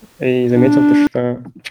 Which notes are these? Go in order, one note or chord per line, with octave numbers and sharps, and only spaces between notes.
D4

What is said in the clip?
и заметил то, что